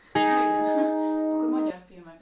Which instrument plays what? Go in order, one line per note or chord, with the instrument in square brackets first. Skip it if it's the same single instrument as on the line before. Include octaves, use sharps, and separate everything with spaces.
[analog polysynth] D#4 [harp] G#4